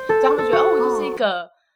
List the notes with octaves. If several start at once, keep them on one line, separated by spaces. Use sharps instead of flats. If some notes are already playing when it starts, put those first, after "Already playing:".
Already playing: C5
A4
A4
F#4